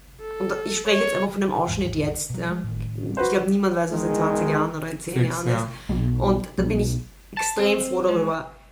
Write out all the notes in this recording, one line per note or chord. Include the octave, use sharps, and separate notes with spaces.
A4
C#5
A1 E2 G#2
B2 F#3
F3 G3 G#3
A2 D#3
F#4 B4 C5
E2 D#3 G#3
B1
B1
A5
C4
G#3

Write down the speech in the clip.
Und ich spreche jetzt einfach von dem Ausschnitt jetzt. Ja. Ich glaube, niemand weiß, was in 20 Jahren oder in 10 Fix, Jahren ja. ist. Und da bin ich extrem froh darüber.